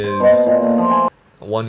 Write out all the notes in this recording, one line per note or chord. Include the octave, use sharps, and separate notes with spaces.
C5
B2
D#5
A#2
A3
F3
G#5